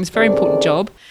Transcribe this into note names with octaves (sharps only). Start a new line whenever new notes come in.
C3 D#3 C#4 G#4 A4 D5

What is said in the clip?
this very important job.